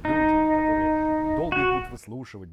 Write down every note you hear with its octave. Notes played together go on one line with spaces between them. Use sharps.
D#4
F#4